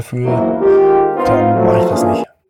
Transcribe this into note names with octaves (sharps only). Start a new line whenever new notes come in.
A#1 E2 G#2 F#3 A#3 E4
D#3 G#3 F4 G4
B3 C4 D#4 F4
F3 F#3 A3
E3 A#3 C#4 D4 F4 G#4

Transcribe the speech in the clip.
fühle, dann mache ich das nicht.